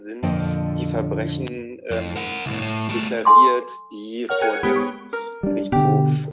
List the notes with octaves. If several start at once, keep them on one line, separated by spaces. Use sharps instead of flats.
F2 A#2 D3 C5 D#5 G5
F2
A#4 F#5
C2 A2
A2
G3 A3
A4 G#5 C6 D6
A#4 C#5 F#5 F6
G#4 G5 F#6 G#6 C#7
G#3 B3 G4 B5
C#6
A#4
G3 D4
B2 D3 G4